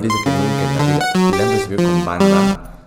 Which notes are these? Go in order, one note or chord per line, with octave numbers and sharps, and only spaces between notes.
C6
C#3
D3
F#5
F#3
G4
F3
G3